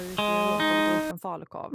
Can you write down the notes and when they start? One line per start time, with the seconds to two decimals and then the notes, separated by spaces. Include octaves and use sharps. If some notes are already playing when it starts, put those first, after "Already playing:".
0.18 G#3
0.60 D#4